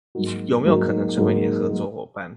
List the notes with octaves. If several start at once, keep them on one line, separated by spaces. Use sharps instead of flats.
G#2 F#3 A#3 D#4 F#4
G#2 F#3 A#3 D#4 F#4
G#2 F#3 A#3 D#4 F#4
F#3 A#3 D#4 F#4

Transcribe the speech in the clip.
有没有可能成为你的合作伙伴？